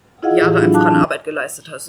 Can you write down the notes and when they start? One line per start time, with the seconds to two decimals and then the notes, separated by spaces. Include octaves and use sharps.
0.23 E4 F4 G#4 D#5 F5 F#5
0.39 A2 E3 G4 G#4
0.57 F#3 B3 D4 E4 F4
0.74 F5 A5 D6 F#6
0.89 E3 C4 D4